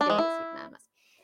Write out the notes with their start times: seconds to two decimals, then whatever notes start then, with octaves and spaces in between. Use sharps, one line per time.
0.01 D4
0.10 G#3
0.18 E4